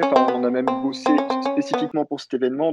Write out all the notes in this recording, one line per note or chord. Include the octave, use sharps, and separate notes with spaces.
C#4
C4
B3
C4
C4
C#4
C4
C#4
B3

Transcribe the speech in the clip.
Enfin, on en a même bossé spécifiquement pour cet événement.